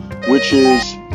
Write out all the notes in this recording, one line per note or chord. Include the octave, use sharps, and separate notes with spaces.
C#5 D#5
G5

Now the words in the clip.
which is